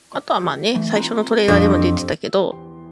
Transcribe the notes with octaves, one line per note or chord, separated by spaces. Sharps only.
E3 A3
C4 F4 A#5
F2 D4 G4